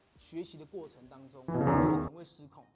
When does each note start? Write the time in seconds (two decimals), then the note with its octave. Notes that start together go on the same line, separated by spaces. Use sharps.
1.48 E3
1.54 B2
1.61 C#3
1.67 E2
1.73 D#3